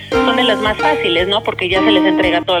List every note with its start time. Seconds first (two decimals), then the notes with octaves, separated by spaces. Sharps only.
0.12 C4 A#4 C5
0.79 A#4 G#5
1.76 D#4 G4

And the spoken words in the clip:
son de las más fáciles, ¿no? Porque ya se les entrega todo.